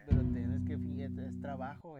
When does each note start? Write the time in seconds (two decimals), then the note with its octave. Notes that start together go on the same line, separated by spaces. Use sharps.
0.11 F#2 B2